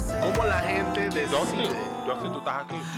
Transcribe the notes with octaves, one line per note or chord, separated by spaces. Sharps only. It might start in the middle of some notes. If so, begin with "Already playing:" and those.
Already playing: A#1 A2 F3
E5
D#5
E5
F5
E5
D#2 D#3 F#3 B3 D#4 F5
C3 F3 A#3 C#4 F4
B2 F#3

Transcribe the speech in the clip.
¿Cómo la gente decide? Yoxi, tú estás aquí.